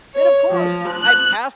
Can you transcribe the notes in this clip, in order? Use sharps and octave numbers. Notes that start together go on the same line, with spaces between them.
C#5
F3
F#6